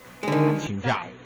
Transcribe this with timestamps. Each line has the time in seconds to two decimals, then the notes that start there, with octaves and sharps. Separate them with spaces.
0.23 G#3
0.28 D3
0.32 D#3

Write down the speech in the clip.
请假